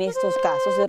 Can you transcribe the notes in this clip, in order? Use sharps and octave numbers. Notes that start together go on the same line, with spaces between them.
A#4
C5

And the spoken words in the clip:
estos casos? ¿Es